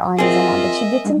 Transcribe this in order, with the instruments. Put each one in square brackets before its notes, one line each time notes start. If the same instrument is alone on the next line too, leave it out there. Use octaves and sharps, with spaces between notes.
[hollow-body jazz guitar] C4 G#4 [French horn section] F4 [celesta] A#4 G#5 [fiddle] D#5 E5